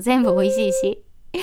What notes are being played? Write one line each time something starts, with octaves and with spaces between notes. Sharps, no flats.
C5